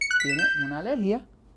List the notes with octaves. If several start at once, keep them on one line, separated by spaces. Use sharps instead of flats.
C#7
F#6
B6
E7
G6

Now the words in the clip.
Tiene una alergia